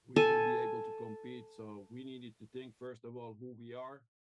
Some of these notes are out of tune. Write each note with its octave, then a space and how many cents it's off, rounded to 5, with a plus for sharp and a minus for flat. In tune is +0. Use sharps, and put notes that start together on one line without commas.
A4 +0 G#5 +0